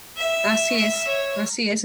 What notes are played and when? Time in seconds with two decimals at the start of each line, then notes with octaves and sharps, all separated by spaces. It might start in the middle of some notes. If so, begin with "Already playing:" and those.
0.16 E5
0.77 E5
1.07 C#5